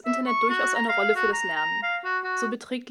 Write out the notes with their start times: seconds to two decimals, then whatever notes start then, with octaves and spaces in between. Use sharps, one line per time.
0.06 E5
0.27 C#6
0.49 F#4
0.75 A#5
0.89 F5
1.16 F#4
1.33 A#5
1.56 A#5
1.83 F5
2.04 F#4
2.24 F#4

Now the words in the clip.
Internet durchaus eine Rolle für das Lernen. So beträgt